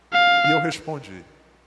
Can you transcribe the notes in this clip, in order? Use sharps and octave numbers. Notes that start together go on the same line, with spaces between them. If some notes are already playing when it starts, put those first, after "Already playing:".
F5